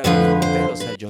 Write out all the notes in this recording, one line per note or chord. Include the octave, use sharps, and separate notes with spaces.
F2 D3 F3 B4
C5
B4